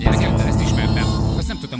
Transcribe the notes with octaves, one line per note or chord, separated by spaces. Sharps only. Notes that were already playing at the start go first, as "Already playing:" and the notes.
G#1 C#2 A2